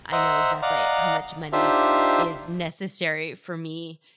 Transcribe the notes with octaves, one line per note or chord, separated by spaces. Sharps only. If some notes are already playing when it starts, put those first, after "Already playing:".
C5 D#5 E5 F#5 A#5
D5 D#5 F5 F#5 A#5
D4 D#4 F4 G4 C5 E5